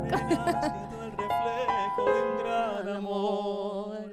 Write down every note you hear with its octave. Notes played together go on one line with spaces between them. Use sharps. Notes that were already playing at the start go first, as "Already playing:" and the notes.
Already playing: D2 C3 F3 F5 G#5
G5 B5
F5 G#5
B5
F5 G#5
G5 B5
B4
G#4 C5